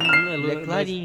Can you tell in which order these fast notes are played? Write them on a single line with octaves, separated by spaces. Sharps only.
F7 E7 F6 C7